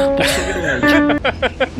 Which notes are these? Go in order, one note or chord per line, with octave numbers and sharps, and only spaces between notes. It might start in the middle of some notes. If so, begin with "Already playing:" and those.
Already playing: C#4
D4